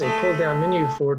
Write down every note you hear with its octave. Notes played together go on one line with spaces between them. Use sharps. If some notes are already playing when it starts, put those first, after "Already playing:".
G#3 A3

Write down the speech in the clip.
a pull down menu for